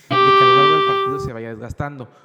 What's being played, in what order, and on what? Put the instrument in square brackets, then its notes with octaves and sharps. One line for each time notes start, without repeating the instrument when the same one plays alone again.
[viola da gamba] G4